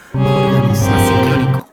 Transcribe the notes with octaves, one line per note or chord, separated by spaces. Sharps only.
C3 G3 C#4 G#4
C#3
C#3
C3
A#2
G#2
G2 F3 C4 G4 A#4
G#2
G2
A#2
C3
C3